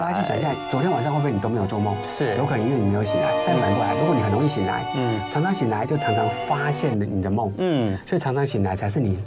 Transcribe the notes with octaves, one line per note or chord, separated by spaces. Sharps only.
D4 F#4 F5
B3 F4 G#4 F#5
A#3 D4 F4 D#5
D4 F#4 F#5
B3 D4 F#4 F5